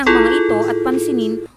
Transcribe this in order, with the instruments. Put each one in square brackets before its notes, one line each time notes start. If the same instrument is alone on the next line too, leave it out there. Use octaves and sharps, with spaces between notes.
[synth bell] E4 F4 G#4 A4